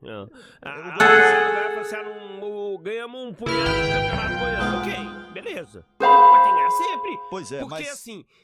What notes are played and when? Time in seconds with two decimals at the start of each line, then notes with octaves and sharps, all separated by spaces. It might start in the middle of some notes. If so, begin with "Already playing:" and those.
1.00 G#4 A4 F#5
3.46 C#3 E4 B4 F6
3.66 G#1 G5
4.12 B1
4.28 F4
4.59 G#2 B3 F5
6.00 G#4 C5 F5 B5